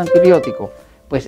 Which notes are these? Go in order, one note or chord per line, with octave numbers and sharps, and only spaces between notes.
C5
E5
F#4
E5
D5